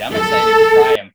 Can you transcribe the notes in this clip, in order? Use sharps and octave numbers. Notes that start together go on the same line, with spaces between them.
A4